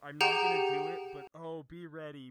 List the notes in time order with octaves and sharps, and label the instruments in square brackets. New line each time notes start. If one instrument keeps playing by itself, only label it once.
[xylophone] G4 G#4 F#5 G5 A#5 G6